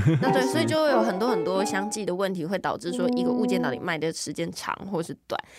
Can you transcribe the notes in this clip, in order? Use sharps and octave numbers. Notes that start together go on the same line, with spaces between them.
C#4 G4 B4 A#5
D#5
E4 F4 C#5
F#5
A4
D4 G#5
B3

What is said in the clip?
那对，所以就会有很多很多相继的问题，会导致说一个物件到底卖的时间长或是短。